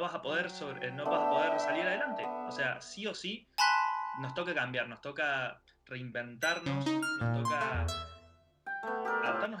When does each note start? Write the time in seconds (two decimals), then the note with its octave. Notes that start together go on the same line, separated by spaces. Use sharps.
0.24 F#3 G5
1.05 A3 B3 D4 E5 G5
2.23 B3 E5
3.58 G#5 A5 B5 C6 F#6 B6
6.42 B6
6.66 C#3
6.86 D#4
7.02 F6
7.21 A#2
7.45 C6
7.61 A3
7.74 E2
7.88 E5
8.66 G5
8.83 A3 B3
9.05 G4 A4 A#4 D5
9.25 A2 F4 G4 F5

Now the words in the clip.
vas a poder sobre, no vas a poder salir adelante. O sea, sí o sí nos toca cambiar, nos toca reinventarnos, nos toca adaptarnos